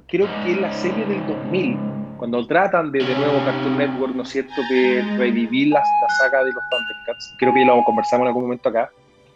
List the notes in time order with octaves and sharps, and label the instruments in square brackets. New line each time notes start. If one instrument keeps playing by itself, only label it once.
[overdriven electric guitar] C#2 G#2
C3 C#4
[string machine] G#5 A#5 G6 A6
G#3
[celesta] G#5
F#6
F7
G#5